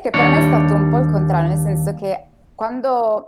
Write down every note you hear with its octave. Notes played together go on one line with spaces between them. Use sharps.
D#2 G3 D4 C#5